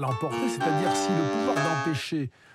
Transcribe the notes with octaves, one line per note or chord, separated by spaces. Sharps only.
A4 C#6
A#2
G2 G5
G5 A5 B5
C#3 E5 G#5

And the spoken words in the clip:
l'emporter, c'est-à-dire si le pouvoir d'empêcher